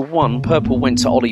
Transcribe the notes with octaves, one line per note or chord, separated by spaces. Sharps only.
C#3
A#2 G#3 A#3
A1 G2 A#3 B3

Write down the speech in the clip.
one, purple went to Ollie